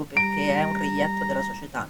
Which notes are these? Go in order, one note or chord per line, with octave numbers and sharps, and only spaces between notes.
G3 A#5 D7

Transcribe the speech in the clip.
perché è un reietto della società,